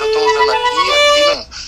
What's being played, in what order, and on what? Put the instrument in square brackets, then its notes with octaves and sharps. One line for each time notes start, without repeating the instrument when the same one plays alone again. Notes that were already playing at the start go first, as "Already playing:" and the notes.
Already playing: [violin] A4
[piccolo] B5
B5
[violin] B4 [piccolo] A5
[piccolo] B5
C#6
[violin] D5 [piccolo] D6